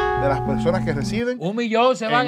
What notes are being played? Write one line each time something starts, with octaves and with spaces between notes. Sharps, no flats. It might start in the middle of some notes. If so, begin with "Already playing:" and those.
Already playing: B1 F#4 G#4
B2
A3
B2
G3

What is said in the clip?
de las personas que residen Un millón se van.